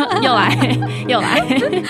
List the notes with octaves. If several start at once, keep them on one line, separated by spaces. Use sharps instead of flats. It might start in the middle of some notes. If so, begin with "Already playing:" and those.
G#2 B2
G#2
B2
F#3
G#2
G#2
G#2
D#3 F#3
B3
C#3
G#2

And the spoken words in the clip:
又 来又来，